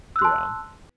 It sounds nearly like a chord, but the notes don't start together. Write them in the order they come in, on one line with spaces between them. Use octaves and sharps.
E6 F#6 C6 A5